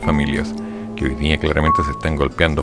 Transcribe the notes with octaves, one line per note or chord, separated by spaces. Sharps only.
A3
C#6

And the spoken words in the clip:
familias, que hoy día claramente se están golpeando